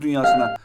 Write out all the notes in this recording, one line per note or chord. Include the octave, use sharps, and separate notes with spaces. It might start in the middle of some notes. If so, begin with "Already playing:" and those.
F5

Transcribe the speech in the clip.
dünyasına